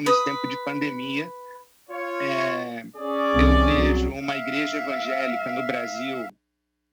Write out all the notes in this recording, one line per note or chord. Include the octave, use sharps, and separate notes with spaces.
B4 D#6
F4 C#5
C#4 G#4 D5
C2 D#3
C2 F#3
E5 F5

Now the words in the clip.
nesse tempo de pandemia. É, eu vejo uma igreja evangélica no Brasil,